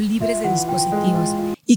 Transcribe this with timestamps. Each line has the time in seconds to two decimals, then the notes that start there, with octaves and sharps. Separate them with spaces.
0.20 F4 E5
0.44 E3 F#5
0.68 F4 G5
0.92 G#3
1.15 F4
1.39 F4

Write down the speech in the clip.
libres de dispositivos y